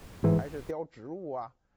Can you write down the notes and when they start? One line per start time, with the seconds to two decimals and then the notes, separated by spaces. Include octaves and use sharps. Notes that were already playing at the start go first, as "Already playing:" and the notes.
0.23 A1 G#2 E3